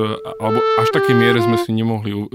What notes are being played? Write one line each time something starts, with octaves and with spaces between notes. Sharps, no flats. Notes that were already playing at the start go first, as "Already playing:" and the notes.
Already playing: A4
A#4
A4
G4
F4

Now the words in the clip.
alebo až také miere sme si nemohli,